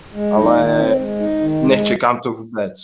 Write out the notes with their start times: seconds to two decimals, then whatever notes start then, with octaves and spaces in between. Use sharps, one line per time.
0.14 G#3
0.36 D#4
0.56 D#3
0.77 C4
0.99 G#3
1.19 D#4
1.41 D#3
1.62 G#3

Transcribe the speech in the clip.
Ale nečekám to vůbec.